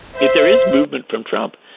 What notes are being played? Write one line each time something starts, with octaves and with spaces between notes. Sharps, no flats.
C5 E5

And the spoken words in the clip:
if there is movement from Trump